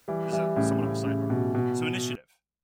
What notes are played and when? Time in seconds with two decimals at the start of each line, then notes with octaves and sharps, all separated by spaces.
0.08 E3 G3
0.32 E3 G3
0.56 A2 C#3
0.81 A2 C#3
1.05 A2 C#3
1.30 B2
1.55 B2